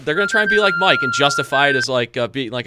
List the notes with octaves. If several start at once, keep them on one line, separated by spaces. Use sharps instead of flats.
F6
G6
G6
F6
G6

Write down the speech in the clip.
They're gonna try and be like Mike and justify it as like uh, being like